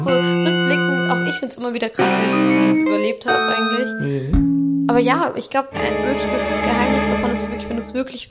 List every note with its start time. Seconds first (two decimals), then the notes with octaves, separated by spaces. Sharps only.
0.08 F3 F#5 F#6
1.99 C3 G3 F#4 F#5
2.33 D#4 D#6
2.50 C#7
2.86 C5
3.28 A3 F#4 A4 D#6 G6
4.33 E3 C#4
5.73 D2 G#3 D#4 G#4 A4 D5